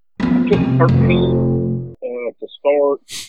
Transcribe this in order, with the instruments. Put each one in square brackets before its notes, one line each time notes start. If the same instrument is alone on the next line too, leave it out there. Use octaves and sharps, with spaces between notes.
[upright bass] F3 B3
C3
F1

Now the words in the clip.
I took 13 uh, to start.